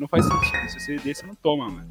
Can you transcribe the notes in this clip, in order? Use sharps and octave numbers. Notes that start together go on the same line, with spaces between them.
D#6
C#6
D#7
A#6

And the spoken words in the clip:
Não faz sentido. Se você desse, você não toma, mano.